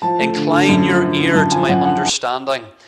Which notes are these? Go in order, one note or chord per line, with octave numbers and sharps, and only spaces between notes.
F3 A5
A3
D3
D3
F#2
F3
D3
D3
F#2 A5
F3 G#5
F#2 F#5
F#5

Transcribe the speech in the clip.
Incline your ear to my understanding,